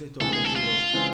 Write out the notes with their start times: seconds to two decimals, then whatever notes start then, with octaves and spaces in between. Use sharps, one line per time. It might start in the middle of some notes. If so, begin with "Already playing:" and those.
0.20 D2 C3 E3 G#3 A4
0.33 G#4
0.44 A4
0.56 F4
0.93 C#3 E3 G#3 C4